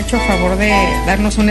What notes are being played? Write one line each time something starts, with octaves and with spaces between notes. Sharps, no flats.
B3 E4 A4 A5 C#6
B3 E4 A4 G5 B5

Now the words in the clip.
hecho favor de darnos un